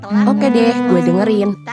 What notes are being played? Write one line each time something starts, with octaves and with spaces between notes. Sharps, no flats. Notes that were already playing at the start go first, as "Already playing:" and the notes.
G#3
B3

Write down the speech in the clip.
Oke deh, gue dengerin.